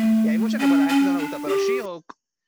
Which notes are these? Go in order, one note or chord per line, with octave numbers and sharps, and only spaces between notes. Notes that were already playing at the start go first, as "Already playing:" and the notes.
Already playing: A3
C#4
C#4
D4
G4